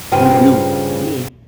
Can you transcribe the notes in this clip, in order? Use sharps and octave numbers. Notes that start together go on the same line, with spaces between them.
G2 C#3 F4 C5 G5 G#5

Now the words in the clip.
to you from me,